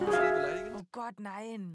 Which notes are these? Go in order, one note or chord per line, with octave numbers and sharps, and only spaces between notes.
F#4
G#4
F5
E5